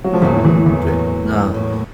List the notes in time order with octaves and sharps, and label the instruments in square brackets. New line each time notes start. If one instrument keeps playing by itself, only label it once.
[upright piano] F#3
F3
[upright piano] E2 E3 [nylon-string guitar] A2 F#3 A#3
[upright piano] E2 E3
E2 E3
[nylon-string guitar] A2 F#3 A#3
A2 F#3 A#3